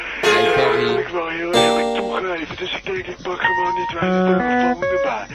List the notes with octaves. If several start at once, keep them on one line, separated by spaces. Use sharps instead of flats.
A3 F4 G#4
A#3 D4 G4
A#5
F#3
B3
C#5